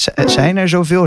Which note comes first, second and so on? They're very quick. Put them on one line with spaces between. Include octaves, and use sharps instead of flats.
D4 B4 C4 F#4 A3